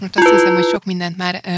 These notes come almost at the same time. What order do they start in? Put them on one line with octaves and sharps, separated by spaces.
F4 E4 B4